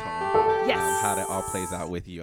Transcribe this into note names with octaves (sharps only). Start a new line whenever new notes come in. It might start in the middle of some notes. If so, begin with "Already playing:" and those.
Already playing: A3
G4
A4
G4
G4
G4
E4